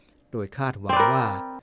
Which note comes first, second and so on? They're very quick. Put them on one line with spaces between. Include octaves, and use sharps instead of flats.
C4 D5 B4 A#4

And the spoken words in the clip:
โดยคาดหวังว่า